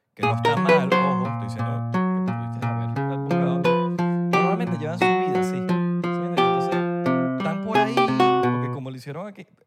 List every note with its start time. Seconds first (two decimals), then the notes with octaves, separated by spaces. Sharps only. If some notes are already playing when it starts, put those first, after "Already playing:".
0.23 A#2 G#4
0.45 A#4
0.57 F#3
0.69 B4
0.91 F#3 C5
1.25 A#2
1.59 A#2
1.94 F#3
2.28 A#2
2.62 A#2
2.96 C#3
3.31 F3
3.64 F3 B4
3.99 F3
4.33 F#3 G4
4.67 A#2
5.01 F#3 F#4
5.35 F#3
5.69 F3
6.04 F3
6.37 F3 G4
6.72 F3
7.06 C3
7.40 G3
7.74 C3 G#4
7.97 G4
8.08 C3
8.20 F#4
8.43 B2